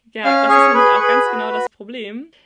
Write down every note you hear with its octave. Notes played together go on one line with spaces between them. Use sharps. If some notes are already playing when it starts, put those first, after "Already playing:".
C#4 F5 F6
G#4 C#5 C#6
G#4 B4 B5
C#6
G#4 B4 B5
F#4
F#4